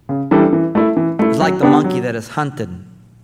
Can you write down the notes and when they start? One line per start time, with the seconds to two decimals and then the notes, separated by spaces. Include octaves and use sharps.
0.09 C#3
0.31 E3 G3 D4 A4
0.53 E3
0.75 A3 E4
0.97 E3
1.19 A3 E4
1.41 F#3
1.63 B3 D4 G4
1.84 F#3